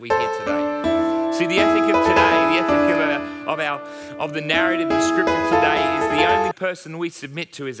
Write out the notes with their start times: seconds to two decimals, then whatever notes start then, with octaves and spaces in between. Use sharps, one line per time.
0.10 A4 C5
0.47 D4
0.84 E4
1.57 E4 G#4
1.94 B4
2.05 A4
2.16 G#4 B4
2.31 E4
2.69 D4
4.54 E4
4.90 E4 G#4
5.27 G#4 B4
5.52 F4 A4
5.76 E4 G#4
6.01 A4
6.10 G#4
6.18 F4 A4
6.29 A4